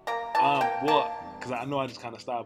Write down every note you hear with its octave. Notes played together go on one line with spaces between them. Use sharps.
A#3 A#5
E3 A5
A#3 G5
A#3 A5